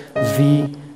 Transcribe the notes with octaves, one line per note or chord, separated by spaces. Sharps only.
C#3 D#5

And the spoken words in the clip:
wie